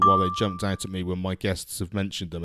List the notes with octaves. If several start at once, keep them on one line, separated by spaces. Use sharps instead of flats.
D6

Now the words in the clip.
why they jumped out at me when my guests have mentioned them.